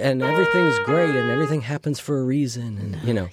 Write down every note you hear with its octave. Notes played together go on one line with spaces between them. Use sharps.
D#3 G#3 A#4
D#3 A#3 G#4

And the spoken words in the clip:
And everything's great and everything happens for a reason and you know.